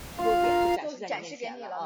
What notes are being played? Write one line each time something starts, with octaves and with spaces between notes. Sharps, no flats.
F4 F5
A#4